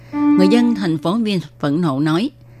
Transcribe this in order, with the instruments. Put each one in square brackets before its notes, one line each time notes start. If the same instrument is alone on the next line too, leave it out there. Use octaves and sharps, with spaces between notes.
[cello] D4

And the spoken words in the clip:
Người dân thành phố Viên phẫn nộ nói,